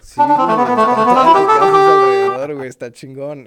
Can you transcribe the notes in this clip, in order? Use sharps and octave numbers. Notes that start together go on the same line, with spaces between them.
D4
D4
C4
A3
B3
B3
A3
B3
A3
B3
C4
E4
G4
A4
G4
G4